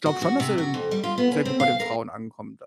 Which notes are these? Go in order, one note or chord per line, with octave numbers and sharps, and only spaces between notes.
F#4
F#4
C3
F#4
F2
G3
F4
B3
C#4
C4
F5
A#4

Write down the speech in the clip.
glaube schon, dass er, sehr gut bei den Frauen ankommt.